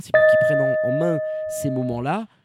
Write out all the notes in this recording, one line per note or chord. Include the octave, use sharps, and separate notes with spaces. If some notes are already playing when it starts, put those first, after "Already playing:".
D#5 A6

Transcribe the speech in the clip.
C'est pour qu'ils prennent en, en main ces moments-là